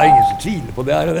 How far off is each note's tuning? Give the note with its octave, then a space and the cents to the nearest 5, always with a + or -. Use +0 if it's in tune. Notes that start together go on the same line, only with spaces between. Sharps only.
G5 +15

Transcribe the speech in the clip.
er ingen som tviler på det, er det